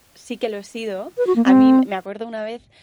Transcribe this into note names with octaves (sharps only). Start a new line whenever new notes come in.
B4
F#4
A#3
C4